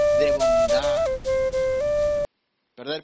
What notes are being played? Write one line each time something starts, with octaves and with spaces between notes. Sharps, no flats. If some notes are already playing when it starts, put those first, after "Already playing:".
Already playing: D5
E5
D5
D5
E5
C5
C5
C5
D5